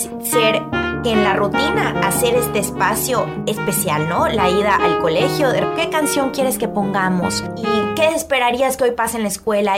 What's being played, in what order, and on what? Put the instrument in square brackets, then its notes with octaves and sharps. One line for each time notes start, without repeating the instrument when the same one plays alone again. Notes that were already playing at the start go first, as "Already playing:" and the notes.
Already playing: [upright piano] A#3
A#3
[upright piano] D3 [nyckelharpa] D#4
[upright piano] A#3
[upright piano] D#2 [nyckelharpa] F4
[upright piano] D3
[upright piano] D3 [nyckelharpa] F#4
[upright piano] D3
[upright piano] D2 [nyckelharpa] A#4
[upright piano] D3
[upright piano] F3 [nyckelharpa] A#4
[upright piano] D2
[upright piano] D3 [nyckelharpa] G#4
[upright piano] B3
[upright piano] D3 [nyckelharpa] F#4
[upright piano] D3
[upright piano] D#3 [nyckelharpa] F#4
[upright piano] G#3
[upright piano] D#3 [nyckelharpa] A#4
[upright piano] G#2
[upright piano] D#3 [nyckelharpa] A#4
[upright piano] D#2
[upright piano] D#2 [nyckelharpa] G#4
[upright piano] F#3
[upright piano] D#4 [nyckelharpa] G#4
[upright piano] D#4
[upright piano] D#3 [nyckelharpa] F#4
[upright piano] D#4
[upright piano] F4 [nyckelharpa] G#4
[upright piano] F#3
[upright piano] F#3 [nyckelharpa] A#4
[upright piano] D4
G#3
F3
[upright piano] D3 [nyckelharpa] B4
[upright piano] D#4
[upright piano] G#2 [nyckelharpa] A#4
[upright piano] F3
[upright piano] G#2 [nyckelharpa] G#4
[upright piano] G#2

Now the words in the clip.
ser que en la rutina hacer este espacio especial, ¿no? La ida al colegio, ¿qué canción quieres que pongamos? ¿Y qué esperarías que hoy pase en la escuela?